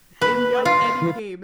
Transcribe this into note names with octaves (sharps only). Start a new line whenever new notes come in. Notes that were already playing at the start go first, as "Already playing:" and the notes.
B4
F4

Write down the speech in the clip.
in Yep. like any game.